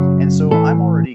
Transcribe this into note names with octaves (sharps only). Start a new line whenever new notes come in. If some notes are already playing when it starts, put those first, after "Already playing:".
Already playing: F#2 C#3 F#3
A2 E3 A4